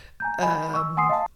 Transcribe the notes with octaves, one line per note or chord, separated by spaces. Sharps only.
G#5 A#5 G6
D#5 G#5 B5
C#6 E6
F#5 G#5 C6 D#6 C7
D#5 F5 A5